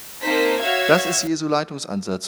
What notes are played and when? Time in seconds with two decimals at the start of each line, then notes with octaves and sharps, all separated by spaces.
0.22 A#3 C4 D#4 C5 A5 B6
0.61 F#4 C#5 E5 F5 E6 G#6